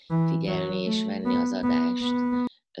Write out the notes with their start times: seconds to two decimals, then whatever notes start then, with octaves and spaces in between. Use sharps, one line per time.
0.10 E3
0.48 F#3
0.86 A3
1.26 B3
1.63 B3
2.02 B3